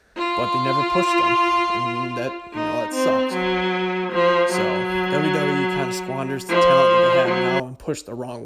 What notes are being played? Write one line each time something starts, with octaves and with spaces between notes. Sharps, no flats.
F4
D#4
C4
F#3
F3
F#3
F3
F#3